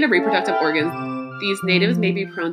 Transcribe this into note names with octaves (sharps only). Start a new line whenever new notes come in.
C#4 A4 E5 F5 G#5 A5
E5 G5 B5 F6 A6
C3 D6 E7
D6 F6
F3
G6